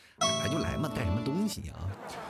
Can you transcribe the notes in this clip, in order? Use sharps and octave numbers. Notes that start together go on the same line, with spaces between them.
A1 E5 C#6
A2 D4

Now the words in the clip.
来就来嘛，带什么东西啊？”